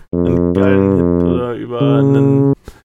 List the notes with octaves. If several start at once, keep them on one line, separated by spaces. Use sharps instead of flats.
F2
G2
F2
C#3